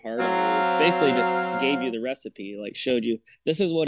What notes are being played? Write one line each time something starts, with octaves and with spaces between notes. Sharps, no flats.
F#3 C4 F5